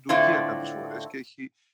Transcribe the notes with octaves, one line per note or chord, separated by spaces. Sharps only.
A2 D3 C4 E4 F4